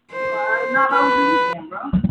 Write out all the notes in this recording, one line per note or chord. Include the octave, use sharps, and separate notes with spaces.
C5
B4